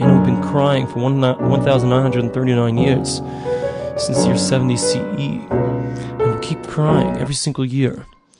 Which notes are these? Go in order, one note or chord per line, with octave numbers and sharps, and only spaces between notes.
F#1 F#2 D3 C#4
B1 B2 D4
D4
F#4
G4
B4
E1 E2 C#3 E3
B4
C#5
D5
D5
G1 F#2 D3 C#5
B4
C#2 B2
A4
B1 B2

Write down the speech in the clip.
You know, we've been crying for 1,939 years since the year 70 CE. And we keep crying every single year.